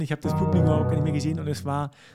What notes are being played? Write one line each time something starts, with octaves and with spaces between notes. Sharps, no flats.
F#2 D#3 F#3
F#2 B2 F#3
A3